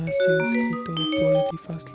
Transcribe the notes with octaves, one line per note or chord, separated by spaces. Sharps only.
C#5
F#4
A#3
B4
D#6
D#4
C#5
G5